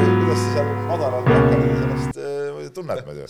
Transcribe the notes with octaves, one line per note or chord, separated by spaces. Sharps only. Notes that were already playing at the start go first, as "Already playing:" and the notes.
Already playing: G#2 F#3 B3 F4
C#2 B2 A#3 C#4